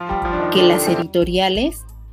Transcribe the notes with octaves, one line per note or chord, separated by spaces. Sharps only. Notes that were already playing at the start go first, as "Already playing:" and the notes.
Already playing: F3 F4
G3 G4
F3 F4
D4
D#3 D#4
D3 D4
C3 C4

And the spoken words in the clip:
que las editoriales